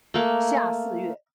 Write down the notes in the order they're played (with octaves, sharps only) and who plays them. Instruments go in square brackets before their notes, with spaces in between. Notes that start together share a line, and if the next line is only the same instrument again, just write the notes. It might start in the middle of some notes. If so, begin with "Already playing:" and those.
[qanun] A3 A#3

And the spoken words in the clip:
夏四月，